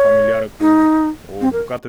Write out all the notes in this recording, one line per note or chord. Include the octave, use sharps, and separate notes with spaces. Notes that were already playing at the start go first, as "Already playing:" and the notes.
Already playing: C#5
D#4
C4
A#4